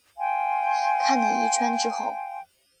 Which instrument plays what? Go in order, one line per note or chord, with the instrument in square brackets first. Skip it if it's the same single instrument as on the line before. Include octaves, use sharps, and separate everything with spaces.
[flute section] F5 G5 G#5 C6